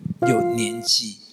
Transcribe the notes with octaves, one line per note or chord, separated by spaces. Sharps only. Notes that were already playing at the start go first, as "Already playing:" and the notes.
F4 F5